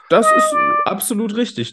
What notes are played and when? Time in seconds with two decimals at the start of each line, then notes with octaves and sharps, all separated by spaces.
0.21 D#5
0.51 D5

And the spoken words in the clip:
Das ist absolut richtig.